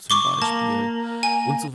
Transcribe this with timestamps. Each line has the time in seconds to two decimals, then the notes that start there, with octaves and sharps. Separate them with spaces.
0.10 C#6 D6 G7
0.42 A#3 A5
1.23 G#5